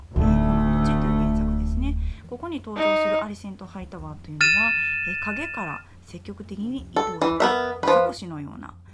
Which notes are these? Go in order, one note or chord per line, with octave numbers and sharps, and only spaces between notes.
D1 D2 A3 D#4
D#4
F6 A6 D#7 E7
A4
E3
B3 A#4 E5
F3 B4